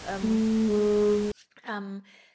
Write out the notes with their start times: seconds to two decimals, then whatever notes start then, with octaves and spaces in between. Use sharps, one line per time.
0.23 A3
0.68 G#3